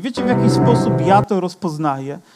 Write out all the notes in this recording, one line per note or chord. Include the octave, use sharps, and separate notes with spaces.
G3 B3
C3 E3
D3 F#3
C3 E3
C3
C3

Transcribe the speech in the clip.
Wiecie, w jaki sposób ja to rozpoznaję?